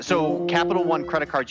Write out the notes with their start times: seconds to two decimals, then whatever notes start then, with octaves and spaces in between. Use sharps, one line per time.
0.09 D3
0.19 D#3
0.29 F3
0.39 F3